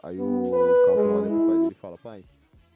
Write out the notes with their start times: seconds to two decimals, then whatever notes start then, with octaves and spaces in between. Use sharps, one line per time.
0.18 B3
0.53 B4
0.95 G#3
1.29 E4